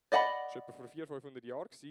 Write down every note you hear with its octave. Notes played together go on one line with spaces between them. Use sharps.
D5 D#5 F#5 G#5 B5